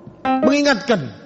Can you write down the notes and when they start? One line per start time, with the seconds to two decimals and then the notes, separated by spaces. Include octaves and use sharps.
0.25 C4
0.43 D#4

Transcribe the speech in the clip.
Mengingatkan,